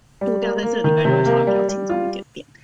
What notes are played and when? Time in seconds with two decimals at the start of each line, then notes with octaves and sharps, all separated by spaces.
0.21 G3
0.42 A#3
0.63 A#3
0.84 D#3
1.05 C3
1.26 A#3
1.47 G3
1.69 G3
1.89 F4